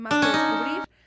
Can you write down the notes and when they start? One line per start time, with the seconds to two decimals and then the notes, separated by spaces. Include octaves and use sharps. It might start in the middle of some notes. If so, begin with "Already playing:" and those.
0.11 D4
0.22 C#4
0.34 D#4